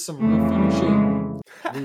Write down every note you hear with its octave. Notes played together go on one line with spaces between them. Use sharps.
F2 C#3 E3 A3
G3
G#3